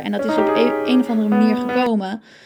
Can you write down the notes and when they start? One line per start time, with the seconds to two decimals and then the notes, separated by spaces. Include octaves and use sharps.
0.19 C#4
0.29 D#4
0.38 G4
0.48 G#4
0.56 C#4
1.32 B3
1.69 B3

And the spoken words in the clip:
En dat is op een, een of andere manier gekomen.